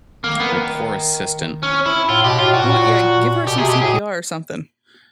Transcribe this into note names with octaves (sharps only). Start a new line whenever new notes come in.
D#3 A#3
B3
C#4
E4
A2 F4
B2 G4
A2 F4
A#2 F#4
A2
A#2
B2 G4
C3 G#4
B2 G4
A2 G#4